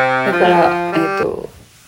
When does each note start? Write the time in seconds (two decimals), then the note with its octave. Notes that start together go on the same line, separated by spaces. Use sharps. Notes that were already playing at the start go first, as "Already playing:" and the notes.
Already playing: C3
0.33 F3
0.91 G3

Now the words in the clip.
だからえっ、と